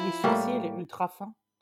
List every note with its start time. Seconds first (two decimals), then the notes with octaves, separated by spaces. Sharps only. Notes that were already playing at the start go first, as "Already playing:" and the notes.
Already playing: F3 E4
0.24 A2 G3 A#3